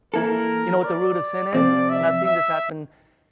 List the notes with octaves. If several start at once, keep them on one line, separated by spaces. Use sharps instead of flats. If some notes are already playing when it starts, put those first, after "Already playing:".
E3 A#3 E4 A4 A#4
D5
C3 F3 C4 D5
E5
E5